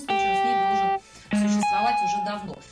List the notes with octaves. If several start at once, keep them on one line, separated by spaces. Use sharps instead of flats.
G4
G#3
G#5